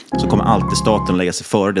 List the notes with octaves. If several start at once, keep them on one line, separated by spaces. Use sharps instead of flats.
C#2 C3 F3 C4 G#5
C#6
C6
C6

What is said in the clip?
så kommer alltid staten lägga sig före det.